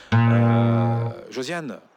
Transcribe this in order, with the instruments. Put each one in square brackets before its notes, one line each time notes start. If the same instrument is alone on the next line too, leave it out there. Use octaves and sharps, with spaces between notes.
[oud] A#2